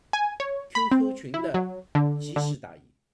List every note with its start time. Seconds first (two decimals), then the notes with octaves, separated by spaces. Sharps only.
0.13 G#5
0.40 C#5
0.75 B5
0.91 C4
1.34 E4
1.54 F#3
1.95 D3
2.36 D3